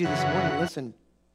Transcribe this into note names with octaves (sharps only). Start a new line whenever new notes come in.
F#2 C#3 E3 F#5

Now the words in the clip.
you this morning listen,